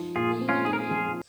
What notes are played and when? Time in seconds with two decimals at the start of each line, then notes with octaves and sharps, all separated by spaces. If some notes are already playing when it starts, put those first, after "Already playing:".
Already playing: F3 D#4
0.16 A#2 F4 G#4
0.41 C4
0.49 C#4 F4
0.65 D#4 G#4
0.73 A#4
0.79 F4 G#4
0.91 F3